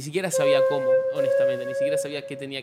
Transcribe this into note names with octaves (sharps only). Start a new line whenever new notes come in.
C5
C#5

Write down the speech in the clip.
siquiera sabía cómo, honestamente, ni siquiera sabía qué tenía